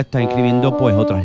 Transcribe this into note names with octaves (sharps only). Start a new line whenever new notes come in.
B2
D4